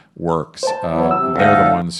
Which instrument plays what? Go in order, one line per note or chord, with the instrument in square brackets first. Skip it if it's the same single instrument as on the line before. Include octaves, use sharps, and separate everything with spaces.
[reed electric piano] C5 A5
[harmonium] F#3 B3 E4
[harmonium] C3 [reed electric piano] E6
[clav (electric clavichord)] D2 D#4 [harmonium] A4 F5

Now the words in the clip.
works. Uh, they're the ones